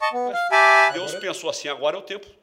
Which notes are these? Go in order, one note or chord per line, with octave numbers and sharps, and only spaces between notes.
D#5 A5 C#6
B3
F5
G4 E5 G#5 A5 B5 D6
F#6